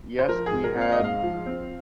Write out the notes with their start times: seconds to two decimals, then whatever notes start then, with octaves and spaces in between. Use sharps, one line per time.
0.19 C5
0.28 F3 A#4
0.46 G#2 G#4
0.64 A#4
0.75 C4
0.81 F5
0.92 D#5
0.99 G#2 F5
1.23 F3
1.46 C4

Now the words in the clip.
yes, we had,